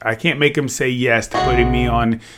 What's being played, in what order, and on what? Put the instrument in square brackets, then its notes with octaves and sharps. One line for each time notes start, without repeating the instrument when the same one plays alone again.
[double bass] A#1 C#3 [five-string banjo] G#3 F#4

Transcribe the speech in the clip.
I can't make him say yes to putting me on